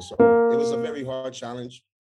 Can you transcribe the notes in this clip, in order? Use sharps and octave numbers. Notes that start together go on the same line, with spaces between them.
A#3